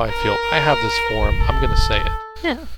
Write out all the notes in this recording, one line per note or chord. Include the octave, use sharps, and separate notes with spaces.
A#4
A#4
A4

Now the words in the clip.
I feel. I have this forum. I'm going to say it. Yeah.